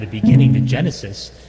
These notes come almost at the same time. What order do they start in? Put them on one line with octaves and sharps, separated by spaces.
A3 B3 C3 C#4